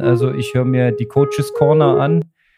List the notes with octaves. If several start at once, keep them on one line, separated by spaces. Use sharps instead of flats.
F4
G#4
G#4
A#4
F4
G#4